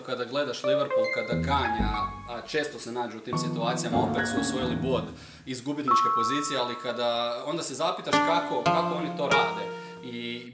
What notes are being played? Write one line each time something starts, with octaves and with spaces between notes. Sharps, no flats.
D5
C5
C7
E2
G#5
G1
C#6
D#3 F3 B3 C#6
G#1 D2 A#3 F5 F#5
F#6 G#6 A#6
D2 C#4
D1 E2
C#6 E6
D4
F3
A#4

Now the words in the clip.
kada gledaš Liverpool, kada ganja, a često se nađu u tim situacijama, opet su osvojili bod iz gubitničke pozicije, ali kada onda se zapitaš kako, kako oni to rade. I